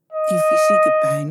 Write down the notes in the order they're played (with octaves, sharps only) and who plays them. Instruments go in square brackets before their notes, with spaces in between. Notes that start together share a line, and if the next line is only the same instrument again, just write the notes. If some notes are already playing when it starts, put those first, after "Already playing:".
[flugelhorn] D#5